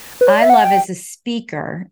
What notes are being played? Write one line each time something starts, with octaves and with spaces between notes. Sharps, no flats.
B4
C#5
D5
E5
F#5
G5